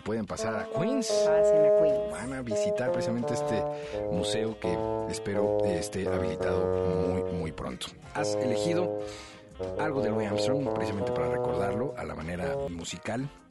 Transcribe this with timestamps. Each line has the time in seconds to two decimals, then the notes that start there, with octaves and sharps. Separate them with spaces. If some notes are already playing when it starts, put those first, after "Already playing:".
0.38 A3
0.74 A3
1.10 G#3
2.51 G#3
2.87 F3
3.22 D3
3.93 G#2
4.64 A2
5.34 G#2
6.05 F#2
6.40 F#2
8.17 G#2
9.59 F#2
9.77 G#2
9.95 G#2
10.12 A2
10.30 G#2
10.65 A2
11.01 B2
12.42 C#3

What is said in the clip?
pueden pasar a Queens. Pasen a Queens. Van a visitar precisamente este museo que espero esté habilitado muy, muy pronto. Has elegido algo de Louis Armstrong precisamente para recordarlo a la manera musical